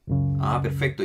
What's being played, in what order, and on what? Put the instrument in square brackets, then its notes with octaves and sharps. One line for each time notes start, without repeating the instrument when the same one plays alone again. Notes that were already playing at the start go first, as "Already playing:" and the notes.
[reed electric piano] C#2 F#2 C#3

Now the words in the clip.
Ah, perfecto.